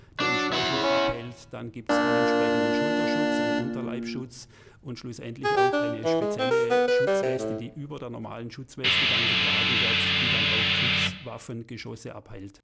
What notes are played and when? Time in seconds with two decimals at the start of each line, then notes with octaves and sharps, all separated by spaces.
0.20 F#3 D4
0.53 E4 F#5
0.71 C#3
0.83 C#4
1.89 A#2 D4
5.45 G#4
5.57 G4
5.73 D4
6.05 E3
6.21 G#3
6.39 C4
6.51 A#4
6.71 B3
6.88 B4
7.07 G3
7.22 C3
7.39 A2
8.85 F#2 D3